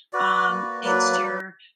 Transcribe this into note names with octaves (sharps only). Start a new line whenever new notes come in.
F#4 B4 D5
A#3
F#3 B4 D5
F#3